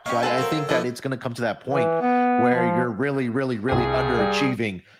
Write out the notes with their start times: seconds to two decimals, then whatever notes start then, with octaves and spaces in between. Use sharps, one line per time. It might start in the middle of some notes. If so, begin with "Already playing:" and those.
0.06 A#3 C#4 G4 D#5 C#6
0.23 G#3 A4 B4 F5 A5
0.38 F#3 C4 A#4
0.69 F3 A3 D4 E4 B4 D#5
1.69 E3
2.02 B3
2.55 F3
3.69 C2 G2 G4 G#4
4.18 G3